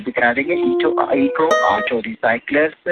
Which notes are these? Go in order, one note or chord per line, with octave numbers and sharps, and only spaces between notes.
F4
B4
D#5